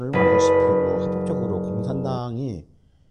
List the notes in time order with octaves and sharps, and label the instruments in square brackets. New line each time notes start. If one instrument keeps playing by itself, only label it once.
[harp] F#1 B4